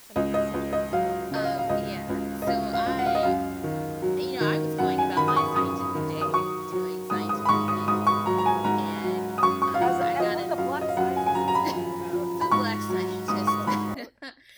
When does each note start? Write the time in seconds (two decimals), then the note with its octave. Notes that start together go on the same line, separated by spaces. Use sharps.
0.16 C#2 D#5
0.34 D#5
0.54 C#2
0.73 D#5
0.92 F#3 F5
1.31 C#3 D#5
1.44 F5
1.58 F5
1.69 C#2 D#5
2.09 C#2
2.42 D#5
2.47 C#2 F5
2.73 F5
2.86 C#2
2.99 F#5
3.06 F5
3.15 D#5
3.23 F#2 F5
3.64 D#3
4.02 F#3
4.40 D#3
4.78 F#2 F#5
4.98 G#5
5.17 D#3 B5
5.28 D#6
5.36 C#6
5.56 F#2 D#6
5.94 D#3
6.21 D#6
6.33 F#3 C#6
6.72 F#3
7.10 G#2 D#6
7.29 D#6
7.45 B5
7.49 G#2 C#6
7.68 D#6
7.88 G#2 D#6
8.07 C#6
8.26 F#3 A#5
8.38 A#5
8.46 G#5
8.64 G#2 A#5
9.04 F#3
9.38 D#6
9.42 F#2 C#6
9.62 C#6
9.74 F5
9.80 F3 F#5
10.01 F5
10.20 F3 D#5
10.58 F#2 F5
10.81 D#5
10.89 F5
10.97 F#2 F#5
11.16 G#5
11.26 G#5
11.35 F#2 A#5
11.48 A#5
11.55 B5
11.75 F3
12.13 F3
12.41 B5
12.51 G#2 C#6
12.89 F#3
13.28 G#2 D#6
13.47 C#6
13.67 G#2 B5